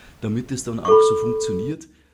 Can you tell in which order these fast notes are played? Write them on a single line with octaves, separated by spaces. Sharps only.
C#6 A4 B5